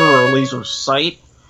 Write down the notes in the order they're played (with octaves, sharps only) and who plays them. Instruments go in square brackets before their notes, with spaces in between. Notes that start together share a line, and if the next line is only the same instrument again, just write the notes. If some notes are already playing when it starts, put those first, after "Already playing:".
Already playing: [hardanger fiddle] C#5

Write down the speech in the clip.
or a laser sight,